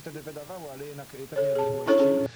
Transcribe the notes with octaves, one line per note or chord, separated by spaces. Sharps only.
A4 C#5
G#4 A5
C#4 D4 E4 A4 C#5
C#4 G#4